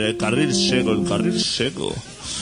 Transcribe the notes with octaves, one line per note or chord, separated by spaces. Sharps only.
F4
G3
F4
G3
C4
F4
F3
A3